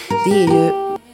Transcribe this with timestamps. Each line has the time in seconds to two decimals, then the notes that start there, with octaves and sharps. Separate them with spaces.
0.10 A#4
0.31 G4
0.47 A#4
0.50 G4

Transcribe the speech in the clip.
det är ju,